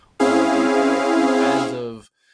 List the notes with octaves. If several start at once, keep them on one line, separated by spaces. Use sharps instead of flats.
C4 C#4 E4 G#4 F5